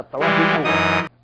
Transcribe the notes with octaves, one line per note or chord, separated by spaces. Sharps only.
E3 G3 G#3
F#2 E3 D#4 D#6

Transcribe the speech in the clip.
الطواف من أوله